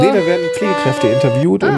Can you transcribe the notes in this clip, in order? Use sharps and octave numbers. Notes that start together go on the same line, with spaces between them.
B4
D4
C#5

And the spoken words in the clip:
Nee, da werden Pflegekräfte interviewt Ah.